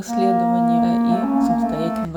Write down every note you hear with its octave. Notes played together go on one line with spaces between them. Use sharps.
A#3
A3
C#4
A#3
A#3
A3